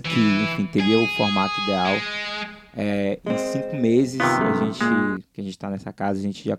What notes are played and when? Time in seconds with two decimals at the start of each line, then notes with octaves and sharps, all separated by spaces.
0.05 E3
0.80 G#4
1.85 G#3
3.26 G#3 C4
4.20 C3 D#3 B3 F4
4.37 F#2 A3
4.81 A#2 G#3